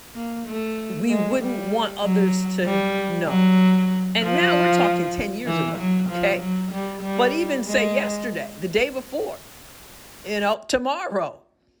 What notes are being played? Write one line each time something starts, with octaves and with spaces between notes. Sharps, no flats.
A#3
A3
G#3
G3
F#3
G3
F#3
F3
E3
F#3
F3
F#3
G3
G3
G#3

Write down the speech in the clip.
we wouldn't want others to know? And now we're talking 10 years ago, okay? But even say yesterday, the day before, you know, tomorrow.